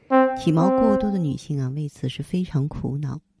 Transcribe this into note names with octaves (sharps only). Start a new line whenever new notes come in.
C4
C4